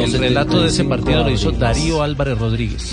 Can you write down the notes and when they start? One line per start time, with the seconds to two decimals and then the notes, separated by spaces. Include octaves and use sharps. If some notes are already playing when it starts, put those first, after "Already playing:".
Already playing: C3 F#3 A#3 D#4 F#4
0.47 C3 F#3 A#3 D#4 F#4
1.05 A#1 A2 G3 A#3
1.64 A2 G3 A#3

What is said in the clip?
el relato de ese partido lo hizo Darío Álvarez Rodríguez.